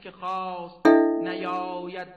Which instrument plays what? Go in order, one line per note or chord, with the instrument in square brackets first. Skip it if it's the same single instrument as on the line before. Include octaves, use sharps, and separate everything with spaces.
[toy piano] D4 E4 A4 D#5 E5 G5